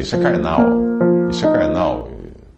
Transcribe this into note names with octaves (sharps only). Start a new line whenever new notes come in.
F3
A#3
F3
D#4